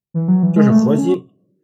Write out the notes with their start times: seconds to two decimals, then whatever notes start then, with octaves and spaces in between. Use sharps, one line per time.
0.14 E3
0.28 F#3
0.43 E3
0.56 G#3
0.70 A3
0.98 C#4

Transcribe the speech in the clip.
这是核心，